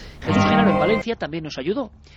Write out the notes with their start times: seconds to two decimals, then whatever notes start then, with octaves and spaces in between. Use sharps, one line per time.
0.24 G2 D#3
0.68 C5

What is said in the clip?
Jesús Genaro en Valencia también nos ayudó